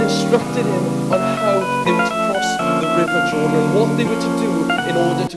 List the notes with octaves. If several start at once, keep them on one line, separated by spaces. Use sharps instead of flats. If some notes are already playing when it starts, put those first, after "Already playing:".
Already playing: D#3 G3 A#3 C#4 F5
C#3 E3 G3 B3
C#3 F#3 A#3 E5
E5
B4
F3 A3 C#4 B4
F5
E5
F#5
D3 F3 A#3 C#4 E5
E5
F5
D3 F#3 A#3 C#4
F3 A#3 C#4
F5
C#3 E3 G3 A#3 F#5